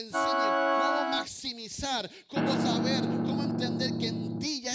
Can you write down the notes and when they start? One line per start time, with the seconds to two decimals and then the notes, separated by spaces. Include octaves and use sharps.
0.14 C#4 E4 C#5 F#5 F#6
2.36 G2 A#2 E3 D#4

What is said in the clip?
enseñe cómo maximizar, cómo saber, cómo entender que en ti ya